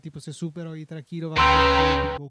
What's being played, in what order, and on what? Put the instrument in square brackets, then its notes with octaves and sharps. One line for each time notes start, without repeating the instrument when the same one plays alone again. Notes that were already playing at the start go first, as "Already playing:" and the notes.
[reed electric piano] D2 C6 E6 [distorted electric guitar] C#3 [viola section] B4 G5 A#5